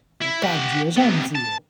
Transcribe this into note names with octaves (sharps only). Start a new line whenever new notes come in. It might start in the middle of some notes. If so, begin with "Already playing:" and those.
E4
G4 F#5
C3 B3
A5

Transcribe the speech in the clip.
呃感觉上的自由。